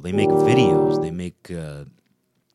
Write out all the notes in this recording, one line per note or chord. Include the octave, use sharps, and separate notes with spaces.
A#2 D#3 F#3 G3 G4